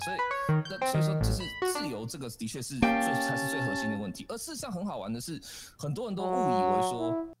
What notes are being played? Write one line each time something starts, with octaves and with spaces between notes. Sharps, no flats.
G#5
B4
C#5
D#3
G6
C4
D#3
A1
B5
F#4
D4
A#3 C#4 G4 F5 G5 A5
F#3
E4